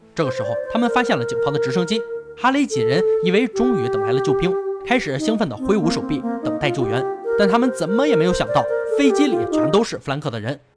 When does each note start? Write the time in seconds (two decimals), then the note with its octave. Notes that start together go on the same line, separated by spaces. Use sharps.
0.23 C5
0.36 C5
0.44 D5
0.64 C5
0.85 A#4
2.71 A4
3.54 G4
5.18 D#4
5.59 C4
5.80 A#3
6.00 C4
6.22 A#3
6.42 D#4
6.62 F4
6.78 F4
6.84 G4
7.24 A#4
7.65 C5
7.86 A#4
8.07 A#4
8.28 C5
8.48 D5
8.69 A#4
8.90 A4
9.03 A4
9.10 G4
9.31 F4
9.51 D#4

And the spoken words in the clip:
这个时候，他们发现了警方的直升机。哈雷几人以为终于等来了救兵，开始兴奋地挥舞手臂等待救援。但他们怎么也没有想到，飞机里全都是弗兰克的人，